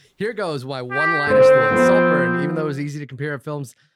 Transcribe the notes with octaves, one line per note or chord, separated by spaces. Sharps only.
G4
D3 C4 C5
F3 B3